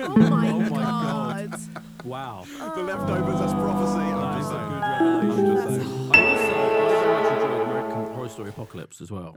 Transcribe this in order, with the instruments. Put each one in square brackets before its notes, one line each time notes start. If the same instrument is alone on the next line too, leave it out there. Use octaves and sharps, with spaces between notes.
[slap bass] E3 A3
[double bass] G1 E3
[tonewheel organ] G#5
E4
G#3
G4
C3
[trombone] A2 [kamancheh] G#3 A3 [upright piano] E7